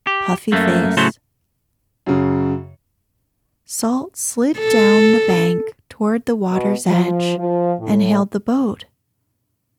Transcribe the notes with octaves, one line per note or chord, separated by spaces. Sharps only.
G4
F#2 A3 A#3
A2 C#3 F#3 A3 F#4 C5
F#2 C#3
A4
B2
F3
F3
A2